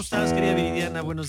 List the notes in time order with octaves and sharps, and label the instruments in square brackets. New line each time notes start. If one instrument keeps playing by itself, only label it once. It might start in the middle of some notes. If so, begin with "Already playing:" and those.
[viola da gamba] E2